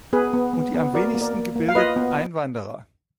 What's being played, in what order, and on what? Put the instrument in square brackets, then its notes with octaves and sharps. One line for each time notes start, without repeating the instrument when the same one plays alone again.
[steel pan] B3 G#4 B4
B3
B3
B3
F#4 A#4 D5
A#3
A#4 D5
A#3
A#3
F5
F4 B4 D#5
B3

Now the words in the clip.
und die am wenigsten gebildeten Einwanderer